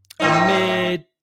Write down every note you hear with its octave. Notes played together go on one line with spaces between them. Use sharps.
G#2 C4 D#4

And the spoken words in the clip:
a mid